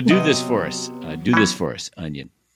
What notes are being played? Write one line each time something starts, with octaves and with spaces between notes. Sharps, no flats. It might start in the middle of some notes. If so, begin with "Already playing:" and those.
C3 F#3 B3 D#5
E3 C#4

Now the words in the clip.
Do this for us. Uh, do this for us, Onion.